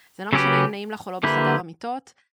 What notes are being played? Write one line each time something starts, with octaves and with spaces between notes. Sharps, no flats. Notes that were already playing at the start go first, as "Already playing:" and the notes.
C#3 F#3 C#4 G4 B4
D3 A#3 E4 G4 B4